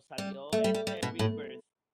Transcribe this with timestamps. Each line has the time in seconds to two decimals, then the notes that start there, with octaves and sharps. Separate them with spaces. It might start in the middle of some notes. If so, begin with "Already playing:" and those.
0.18 G3
0.53 A3
0.64 G3
0.74 G3
0.87 G3
1.03 B2
1.19 A2